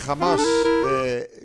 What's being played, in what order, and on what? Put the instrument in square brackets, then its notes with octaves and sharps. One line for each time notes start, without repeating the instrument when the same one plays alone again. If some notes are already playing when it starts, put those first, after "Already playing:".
[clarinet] C4 [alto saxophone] F4
[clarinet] D4 [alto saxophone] G4
[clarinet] D4 [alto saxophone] A4
[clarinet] E4 [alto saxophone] A#4
[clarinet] E4 [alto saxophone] A#4
[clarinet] G4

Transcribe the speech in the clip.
Hamas, uh,